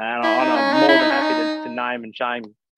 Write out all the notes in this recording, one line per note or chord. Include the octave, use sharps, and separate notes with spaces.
E4
D#4
C#4
D#4
E4
D#4
C#4
D#4